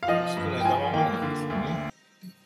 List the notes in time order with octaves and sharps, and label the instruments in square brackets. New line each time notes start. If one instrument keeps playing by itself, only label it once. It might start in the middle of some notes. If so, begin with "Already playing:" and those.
[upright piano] F5
[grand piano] F3 [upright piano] D#5
[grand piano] G2
[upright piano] G5
[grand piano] F4 [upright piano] G#5
[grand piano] A#3 [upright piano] G5
[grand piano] D3
D2